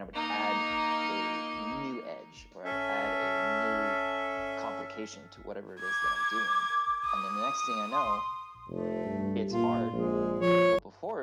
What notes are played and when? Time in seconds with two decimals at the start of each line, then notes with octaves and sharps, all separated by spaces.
0.13 A#3 D#4
2.65 C#4 A4 E5
5.81 D6 G#6
7.05 D#6
7.91 C6
8.68 F1 A3
9.06 G2
9.52 A#2 F4
9.93 A#1 G#3
10.41 F3 C#5